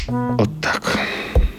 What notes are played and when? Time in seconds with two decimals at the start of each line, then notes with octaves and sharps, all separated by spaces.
0.08 B2 B3
0.29 B2
0.49 D#3